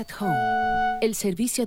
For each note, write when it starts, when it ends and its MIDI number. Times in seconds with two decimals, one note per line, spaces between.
0.21 1.00 57
0.21 1.00 78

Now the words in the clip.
at Home. El servicio